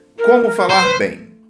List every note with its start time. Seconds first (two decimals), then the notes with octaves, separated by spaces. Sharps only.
0.19 A#4
0.70 C5
0.82 B4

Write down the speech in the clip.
Como Falar Bem.